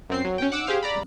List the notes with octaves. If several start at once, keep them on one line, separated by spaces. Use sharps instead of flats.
F#2 C4 C7
F#3
C#4 G5
F#5 D6 E6
G4 G#4 C5 F5
D5 A#5 B5